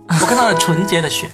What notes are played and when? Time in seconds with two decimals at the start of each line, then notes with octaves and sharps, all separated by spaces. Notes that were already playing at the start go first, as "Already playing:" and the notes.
0.21 E4
0.31 B4
0.41 G#4
0.52 B4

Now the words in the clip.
我看到了纯洁的雪。